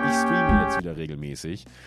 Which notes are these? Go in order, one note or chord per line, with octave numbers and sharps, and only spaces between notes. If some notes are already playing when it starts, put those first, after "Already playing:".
Already playing: A#3 C#4 G4 C#5 G5
G#3